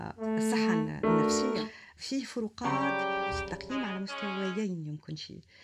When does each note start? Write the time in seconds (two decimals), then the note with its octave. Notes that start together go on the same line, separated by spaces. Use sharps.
0.19 A3
1.03 A3 D4 F#4 A#4
2.64 C#3 F#3 G3 G4
3.70 G#3
4.09 G#3 C#4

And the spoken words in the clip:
الصحة النفسية في فروقات في التقييم على مستويين يمكن شيء.